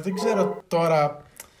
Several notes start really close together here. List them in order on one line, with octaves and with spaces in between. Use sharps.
B5 A4 G#4 F5 C5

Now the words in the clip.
Δεν ξέρω τώρα